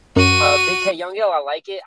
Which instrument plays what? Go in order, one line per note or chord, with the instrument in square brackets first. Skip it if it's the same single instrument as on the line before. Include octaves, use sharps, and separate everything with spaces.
[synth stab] F#2 [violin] F#4 D#7